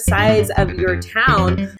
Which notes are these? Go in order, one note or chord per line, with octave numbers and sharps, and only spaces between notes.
F2 F3
G2 G3
A2 A3
G2 G3
G1 G2
F2
E2
F2
D2 D3
F2 F3
F2 F3
G3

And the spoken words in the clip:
size of your town